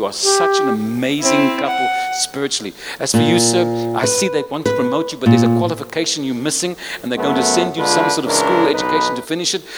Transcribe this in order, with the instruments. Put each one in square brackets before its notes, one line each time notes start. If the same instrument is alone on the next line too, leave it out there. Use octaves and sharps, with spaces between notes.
[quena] G4
[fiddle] C4 E4
F#5
[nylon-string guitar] A#2
B4
B4
A#2
[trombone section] F#2 A3 B3
D3 G#3 F4 A4 B4
C#2 E3 C#4 D4 A#4
B1 D#4 B4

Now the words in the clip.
You are such an amazing couple spiritually. As for you, sir, I see they want to promote you, but there's a qualification you're missing, and they're going to send you to some sort of school education to finish it.